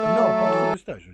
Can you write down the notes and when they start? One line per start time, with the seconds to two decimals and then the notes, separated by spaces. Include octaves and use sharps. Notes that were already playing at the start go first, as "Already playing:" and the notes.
Already playing: A3 A4
0.17 F#3
0.42 E3